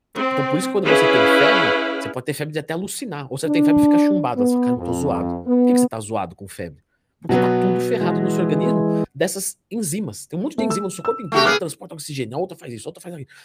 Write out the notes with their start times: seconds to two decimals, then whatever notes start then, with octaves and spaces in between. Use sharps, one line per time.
0.15 C4
0.85 C#4 E4 G#4 B4 F5
3.46 D4
4.35 B3
4.76 F2
5.46 B3
7.29 B2 F#3 B3
8.01 E3 G#3
10.58 A3
10.70 E6
11.05 E6
11.32 A3 F#4 G4
11.45 B3 G#4 D6 F6 F#6